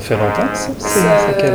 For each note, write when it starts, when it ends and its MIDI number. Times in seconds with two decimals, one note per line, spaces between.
0.12 0.65 44
0.82 1.30 44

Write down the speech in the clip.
fait longtemps, ça? C'est quelle